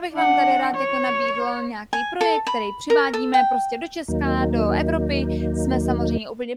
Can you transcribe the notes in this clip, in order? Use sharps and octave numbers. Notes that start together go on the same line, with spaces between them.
D4 F#5
C#5
G#5
A4
B5
A#4
A4
G5
D#2 F#3 A#3 D#4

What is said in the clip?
bych vám tady rád jako nabídl nějaký projekt, který přivádíme prostě do Česka, do Evropy. Jsme samozřejmě úplně